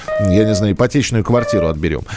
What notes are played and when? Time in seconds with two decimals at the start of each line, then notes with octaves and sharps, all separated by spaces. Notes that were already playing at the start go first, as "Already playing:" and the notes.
0.08 D#5
1.38 D5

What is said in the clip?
я не знаю, ипотечную квартиру отберем.